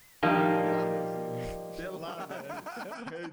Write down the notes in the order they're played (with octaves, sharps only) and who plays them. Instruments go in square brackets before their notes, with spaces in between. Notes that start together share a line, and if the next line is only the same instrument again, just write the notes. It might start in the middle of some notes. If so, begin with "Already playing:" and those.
[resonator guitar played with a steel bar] F3 G3 A#3 D#4